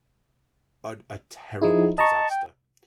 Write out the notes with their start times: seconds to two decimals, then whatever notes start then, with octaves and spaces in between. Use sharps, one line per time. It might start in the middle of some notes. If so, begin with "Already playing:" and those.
1.62 F3 D#4 E4 G#4
1.98 D#5 A5 A#5 C#6
2.30 G5